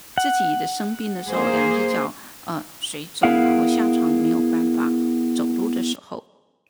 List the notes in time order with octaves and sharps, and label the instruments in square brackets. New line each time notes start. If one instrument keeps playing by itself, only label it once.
[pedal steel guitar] F#5
[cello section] A#3 G#4 C5
[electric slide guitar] B3 E4 G#4 A#4 F5 F#5